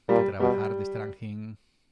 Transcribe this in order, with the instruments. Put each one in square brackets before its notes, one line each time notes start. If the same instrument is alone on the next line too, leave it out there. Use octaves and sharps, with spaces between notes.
[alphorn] A#2 [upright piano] G3
[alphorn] B2 [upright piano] G3